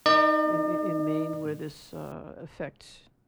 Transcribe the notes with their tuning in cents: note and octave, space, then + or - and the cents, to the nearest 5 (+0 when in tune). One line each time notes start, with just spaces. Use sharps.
D#4 +0 A#4 +0 D5 +45